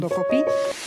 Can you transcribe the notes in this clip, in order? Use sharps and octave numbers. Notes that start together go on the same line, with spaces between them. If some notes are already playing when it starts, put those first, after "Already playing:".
C#5
D#5
C#5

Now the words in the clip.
dokopy,